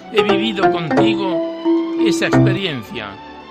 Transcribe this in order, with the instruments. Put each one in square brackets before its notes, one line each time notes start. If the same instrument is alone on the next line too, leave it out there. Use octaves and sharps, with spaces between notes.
[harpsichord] G#4
[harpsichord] G3 G4 [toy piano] E4
[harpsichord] F3 F4 [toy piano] G5
[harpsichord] C4
[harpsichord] C#3 C#4 [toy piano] E4
[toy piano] E5
E4
E4
[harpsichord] C3 C4 [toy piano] E4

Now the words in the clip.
He vivido contigo esa experiencia